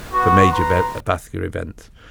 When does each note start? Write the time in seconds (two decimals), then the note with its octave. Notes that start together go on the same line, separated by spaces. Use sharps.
0.13 B3 F#4
0.51 B4 A#5 C6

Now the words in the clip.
for major va- vascular events.